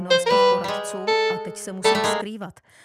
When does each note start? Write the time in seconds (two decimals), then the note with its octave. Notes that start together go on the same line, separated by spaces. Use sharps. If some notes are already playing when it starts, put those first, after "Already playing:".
Already playing: F3
0.10 C5
0.26 A#4
0.30 G3 B4
0.64 G3 G#3
1.08 A4
1.84 G3 A3 A4
1.95 A3
2.04 G#3 A#3